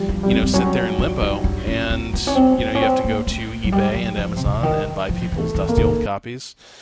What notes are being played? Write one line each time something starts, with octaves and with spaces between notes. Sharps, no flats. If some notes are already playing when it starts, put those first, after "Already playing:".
Already playing: F3 G3
D4
G3
C4
C4
F#3 C#4
D4
D#4
D4
C#4
C4
B3
C#4
C4
B3
C#4
C4
A#3
A3
F#3
G3
F#3
F3
C3
C#3
D3
D#3
F3
E3
A3
E3
A#3
D#3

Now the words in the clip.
you know sit there in limbo, and you know you have to go to eBay and Amazon and buy people's dusty old copies,